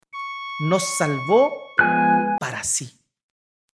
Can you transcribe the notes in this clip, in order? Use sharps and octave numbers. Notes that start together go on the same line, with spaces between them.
C#6
F3 G#3 B3 G#5 F#6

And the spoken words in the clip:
nos salvó para sí,